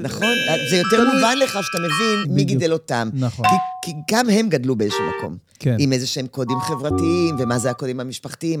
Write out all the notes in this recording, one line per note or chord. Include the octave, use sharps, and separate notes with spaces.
G6 G#6 D7 E7 F#7 G7
D6 E6
D#7
C#6 D6 E6 A#6 D#7 G7
F#5 C6
G4 A#4 A5
F#5 A#5 C#6
F#2 F#5 D6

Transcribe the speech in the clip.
נכון? אה, זה יותר מובן לך שאתה מבין מי בדיוק. גידל אותם. נכון. כי, כי גם הם גדלו באיזשהו מקום. כן. עם איזה שהם קודים חברתיים, ומה זה הקודים המשפחתיים.